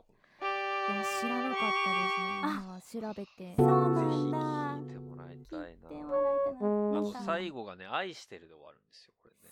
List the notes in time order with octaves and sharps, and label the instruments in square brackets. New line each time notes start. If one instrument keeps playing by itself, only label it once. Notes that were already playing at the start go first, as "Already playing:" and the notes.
[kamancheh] G4 D5
G4 C#6
[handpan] C#3 B3 F4 F#4 A4
[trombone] C#5
G#3